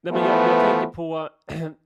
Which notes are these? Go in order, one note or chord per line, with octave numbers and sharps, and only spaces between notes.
E3 F3 A3 B3